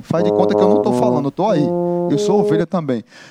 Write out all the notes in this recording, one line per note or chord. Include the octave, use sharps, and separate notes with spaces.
G#2
G#2
B2
F3
G#3